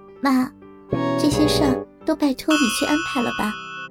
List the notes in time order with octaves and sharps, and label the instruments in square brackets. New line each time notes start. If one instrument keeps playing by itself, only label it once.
[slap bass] B2 E3 [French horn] C#4 [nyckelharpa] C#5 A#5
[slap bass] B1 A#2 [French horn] G2 [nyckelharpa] G#4 C#5
[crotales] C#6 D#6 E6 F#6 E7 G7